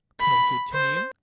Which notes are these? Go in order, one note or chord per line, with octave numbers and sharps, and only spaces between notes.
B5
C5